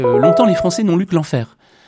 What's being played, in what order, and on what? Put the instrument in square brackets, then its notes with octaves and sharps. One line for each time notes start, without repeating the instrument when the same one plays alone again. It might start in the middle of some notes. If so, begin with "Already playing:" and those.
[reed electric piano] B4
G#4
E5